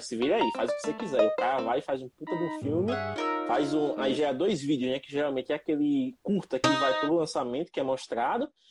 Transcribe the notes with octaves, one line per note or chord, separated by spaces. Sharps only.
F#4
A#5
C4
D5
A3
A3
D#5
C5
C4
D#4 A#5 B5
G2 A#2
G#4 C#5 E5 F#5
C#4 D#4 F4 A#4 E6
A3
D#4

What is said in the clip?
se vira aí, faz o que você quiser. E o cara vai e faz um puta de um filme, faz um. Aí gera dois vídeos, né? Que geralmente é aquele curta que vai pro lançamento, que é mostrado,